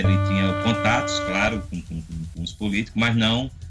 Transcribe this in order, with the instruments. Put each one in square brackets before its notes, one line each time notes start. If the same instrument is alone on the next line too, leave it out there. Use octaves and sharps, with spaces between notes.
[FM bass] G2 [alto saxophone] D4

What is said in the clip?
Ele tinha contatos, claro, com, com, com os políticos, mas não,